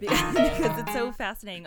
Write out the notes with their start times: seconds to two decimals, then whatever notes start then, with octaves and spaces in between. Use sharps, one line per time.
0.07 D3 D#3 F3 F4
0.35 A#4 D#5 E5
0.63 D#3
0.87 G#3